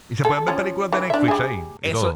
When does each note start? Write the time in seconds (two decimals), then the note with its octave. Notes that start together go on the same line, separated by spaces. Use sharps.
0.25 A4
0.48 F3 C#4
0.92 E3
1.10 D4 E5
1.28 G3 G#4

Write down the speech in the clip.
y se pueden ver películas de Netflix ahí. y Eso todo.